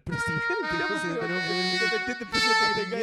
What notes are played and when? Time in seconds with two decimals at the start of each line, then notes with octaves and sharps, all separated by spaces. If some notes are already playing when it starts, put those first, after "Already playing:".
0.11 A#4
0.63 D#4
1.21 F#4
2.33 A4